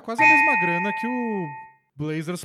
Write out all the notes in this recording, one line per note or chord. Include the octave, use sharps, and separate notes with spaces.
A5 A#6 C7 C#7 D#7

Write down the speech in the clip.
quase a mesma grana que o Blazers